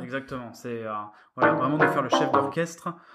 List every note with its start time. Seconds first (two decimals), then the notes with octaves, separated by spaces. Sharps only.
1.42 G#2 D#3 E3 D4
1.80 D#3 F#3 F4 A#4 B4
2.12 C4 D4 E4 C5
2.33 G#2 C#3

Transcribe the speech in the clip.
Exactement. C'est euh, voilà, vraiment de faire le chef d'orchestre